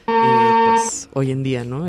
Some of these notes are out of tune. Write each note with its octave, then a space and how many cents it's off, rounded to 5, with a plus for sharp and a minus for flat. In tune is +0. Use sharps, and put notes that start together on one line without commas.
A#3 -40